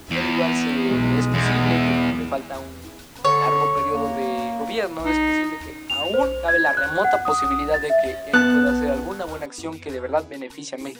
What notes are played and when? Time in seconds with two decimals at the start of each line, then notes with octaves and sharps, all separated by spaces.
0.11 E2
0.86 B1 G#3
1.34 E2
3.25 D3 C#5
3.92 A#3
5.05 D#4
5.90 F7
6.14 C5
6.48 G#6
6.77 F#6
7.04 F#5
7.25 D#6
7.74 A6
7.90 E5
8.33 B3 A5 F#6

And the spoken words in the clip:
Pero igual se, es posible que como le falta un largo periodo de gobierno, es posible que aún cabe la remota posibilidad de que él pueda hacer alguna buena acción que de verdad beneficie